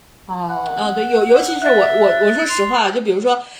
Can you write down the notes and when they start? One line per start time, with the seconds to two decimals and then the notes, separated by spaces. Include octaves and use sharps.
0.50 F#5
1.62 E5 F#6 A6
2.49 C6 F7